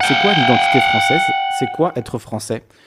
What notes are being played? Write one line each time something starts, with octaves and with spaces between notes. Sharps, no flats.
F#5 G5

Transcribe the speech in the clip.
C'est quoi l'identité française? C'est quoi être français?